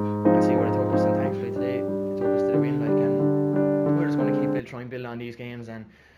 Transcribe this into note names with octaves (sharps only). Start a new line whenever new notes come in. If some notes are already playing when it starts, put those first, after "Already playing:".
Already playing: G#2
F3 G#3 C4 D#4
G#2
F3 G#3 C4 D#4
G3
D4 G4
G3
D4 G4
D3
G3 D4
D3
G3 D4
D3
G#3 C4